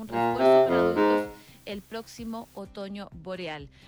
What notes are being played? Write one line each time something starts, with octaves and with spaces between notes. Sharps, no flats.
A#2
C3
F2
G#2